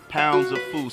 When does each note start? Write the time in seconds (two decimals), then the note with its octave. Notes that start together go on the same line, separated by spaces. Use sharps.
0.18 F5
0.32 F#4
0.55 B4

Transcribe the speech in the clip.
pounds of food.